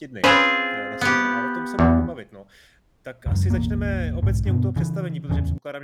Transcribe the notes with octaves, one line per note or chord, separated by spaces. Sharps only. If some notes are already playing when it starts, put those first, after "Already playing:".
C4 C#4 F4 G#4 B4 C5
B3 G4
E2
C#2 F#2
E1 A1 A#3
B1 G#2
G2 B2
C#3 E3
D1 E2 C#3 C#4